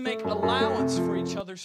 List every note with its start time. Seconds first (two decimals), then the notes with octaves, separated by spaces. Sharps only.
0.06 A3
0.25 F#2
0.43 F#2
0.60 A3
0.78 C3
0.96 F3
1.14 C3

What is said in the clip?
make allowance for each other's